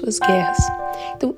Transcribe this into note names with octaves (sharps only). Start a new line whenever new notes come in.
F#5 G5 C6 G6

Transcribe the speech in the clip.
suas guerras. Então,